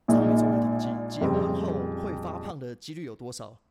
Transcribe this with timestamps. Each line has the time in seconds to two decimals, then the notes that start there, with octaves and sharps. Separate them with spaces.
0.08 A#1 A#2 G#3 D#4
1.21 F2 C#3 G3 C4